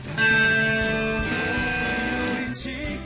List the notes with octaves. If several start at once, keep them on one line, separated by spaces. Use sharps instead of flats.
A3 G6 E7
D#3 B3